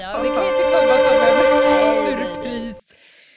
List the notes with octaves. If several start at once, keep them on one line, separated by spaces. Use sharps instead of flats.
D4 C5